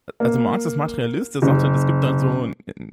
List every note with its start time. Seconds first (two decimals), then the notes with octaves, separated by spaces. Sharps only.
0.20 A#3
1.42 F#1